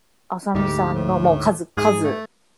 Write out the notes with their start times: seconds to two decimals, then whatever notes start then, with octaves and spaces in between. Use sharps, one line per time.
0.55 D2 G#2 G4
0.94 A2
1.77 G#2 G#4
2.04 A3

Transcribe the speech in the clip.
あさみさんのもう数、数